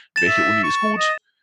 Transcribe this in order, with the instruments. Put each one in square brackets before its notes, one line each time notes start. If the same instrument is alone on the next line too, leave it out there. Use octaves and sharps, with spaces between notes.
[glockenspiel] A6 E7
[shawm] E5
C#6
D#5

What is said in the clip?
welche Uni ist gut,